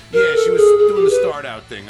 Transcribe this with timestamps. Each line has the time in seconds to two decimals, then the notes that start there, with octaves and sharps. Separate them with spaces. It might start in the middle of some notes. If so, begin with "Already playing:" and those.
0.13 A#4
0.36 A4
0.57 G#4
0.79 G#4
0.95 G4
1.11 B4